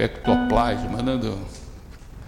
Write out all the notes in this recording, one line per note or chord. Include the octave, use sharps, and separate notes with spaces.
B3 F#5